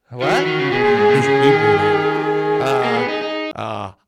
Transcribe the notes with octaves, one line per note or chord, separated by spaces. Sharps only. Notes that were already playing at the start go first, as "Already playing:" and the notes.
D#3 F#4
E3
D#3
C#3
B2 G#4
A#2
G#2
A#2
C#3 G#4
D#3
G#4
A#3
B3
D#4
D#4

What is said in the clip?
What? His his Hebrew name. Uh, uh,